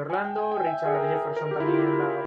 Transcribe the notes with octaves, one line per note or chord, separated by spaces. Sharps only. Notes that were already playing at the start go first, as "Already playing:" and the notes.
G#5
G5
G#5
G5
E5
G#4
A#4
A#4
A#4
G4
E4
F4
G4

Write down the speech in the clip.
Orlando. Richard Jefferson también anda